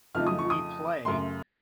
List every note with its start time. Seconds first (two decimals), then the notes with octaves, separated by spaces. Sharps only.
0.15 F2 C#3 F3 A3 D#4 F6
0.27 D#6
0.39 C#6
0.50 D#6
1.05 F#2 C#3 A3 C6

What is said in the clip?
who we play